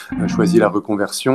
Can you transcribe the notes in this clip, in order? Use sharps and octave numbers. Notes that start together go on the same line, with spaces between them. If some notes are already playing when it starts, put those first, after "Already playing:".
C4
F3
A#3
F3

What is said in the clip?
choisi la reconversion.